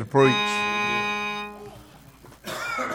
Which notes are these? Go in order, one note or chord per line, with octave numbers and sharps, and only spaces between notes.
G#3 D#6